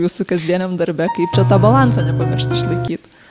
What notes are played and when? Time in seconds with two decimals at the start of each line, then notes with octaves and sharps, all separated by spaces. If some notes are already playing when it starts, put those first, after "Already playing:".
1.07 A#5
1.33 B2
1.55 D2
2.00 G6
2.21 F#4
2.50 F4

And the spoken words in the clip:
jūsų kasdieniam darbe, kaip čia tą balansą nepamiršti išlaikyti.